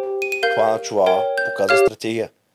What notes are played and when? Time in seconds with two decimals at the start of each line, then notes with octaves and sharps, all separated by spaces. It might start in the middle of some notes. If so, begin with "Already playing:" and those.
Already playing: G4 C5 G5
0.22 D#7
0.32 D#7
0.43 A#4 F5 G6
1.06 A#4 C#5 G5
1.38 G6
1.69 G4 C#5 F5 F6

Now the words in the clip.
хвана чувала, показа стратегия.